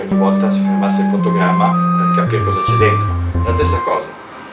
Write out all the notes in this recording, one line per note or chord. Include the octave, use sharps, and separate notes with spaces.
G3 D5
G#5
F3 C6
D#6
A#2 D6
G2
A#2
G#2
F2
F2 C6
F2
F2